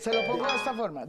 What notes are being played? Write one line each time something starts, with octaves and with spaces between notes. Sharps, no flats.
C2 G5
B2 G#3
G#5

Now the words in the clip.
Se lo pongo de- de esta forma.